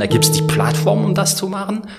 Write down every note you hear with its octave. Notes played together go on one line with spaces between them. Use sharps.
D#3 A4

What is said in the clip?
Da gibt es die Plattform, um das zu machen.